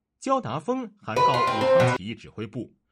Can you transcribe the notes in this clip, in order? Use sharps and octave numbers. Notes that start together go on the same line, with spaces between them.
B4
F4
C4
C4
B2